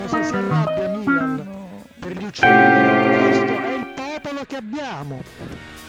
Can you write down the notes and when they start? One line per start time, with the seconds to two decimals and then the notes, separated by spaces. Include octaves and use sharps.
0.13 D#4
0.34 G3
0.51 D#3
0.67 D#5
1.07 C#4
1.20 C4
2.43 A2 C3 C#4 F4 G4 F#5 G5